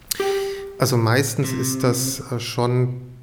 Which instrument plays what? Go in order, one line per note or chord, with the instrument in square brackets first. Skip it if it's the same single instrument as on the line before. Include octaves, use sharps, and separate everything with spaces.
[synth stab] G4
[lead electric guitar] C3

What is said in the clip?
Also meistens ist das äh, schon